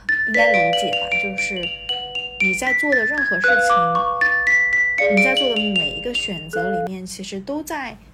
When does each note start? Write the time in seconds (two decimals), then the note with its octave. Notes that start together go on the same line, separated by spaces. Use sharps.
0.09 A6
0.34 B4 D5 F5 B6
0.54 D7
0.73 F#7
0.93 F7
1.12 D7
1.38 D7
1.56 F#7
1.63 F7
1.89 B4 F#5 F#7
2.15 F7
2.40 D7
2.67 B6
2.92 A6
3.18 G#6
3.44 B4 F5 F#6
3.70 D6
3.95 C#6
4.21 A6
4.47 B6
4.73 B6
4.98 G#4 D5 F5 C#7
5.17 D7
5.37 F#7
5.56 F7
5.76 F7
6.15 F7
6.53 A4 F5 F#6